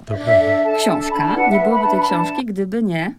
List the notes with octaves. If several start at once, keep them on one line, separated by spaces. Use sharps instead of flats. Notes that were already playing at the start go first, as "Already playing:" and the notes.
E5
D4
E5
A4 E5
A4 A5
D4 A5
A5
D4 B5
A5
B4 F#5
E5
B4
B5
D4 A5
B5
D4 A5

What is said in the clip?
To prawda. Książka, nie byłoby tej książki, gdyby nie...